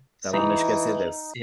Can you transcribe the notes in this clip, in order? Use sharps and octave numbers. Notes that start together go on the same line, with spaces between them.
E3 D#4